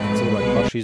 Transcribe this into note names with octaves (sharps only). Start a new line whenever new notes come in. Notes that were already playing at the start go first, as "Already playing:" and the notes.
Already playing: A#1 G#2 F3 A3 C4 B4
C2 B2 G#3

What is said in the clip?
ka cilvēki paši